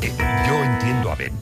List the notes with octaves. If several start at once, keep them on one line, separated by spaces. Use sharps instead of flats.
B3 E4 A#4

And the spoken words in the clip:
Eh, yo entiendo a Ben.